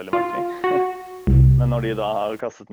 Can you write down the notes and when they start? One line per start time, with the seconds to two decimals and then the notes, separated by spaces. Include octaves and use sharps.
0.13 F4
0.64 F#4
1.27 C2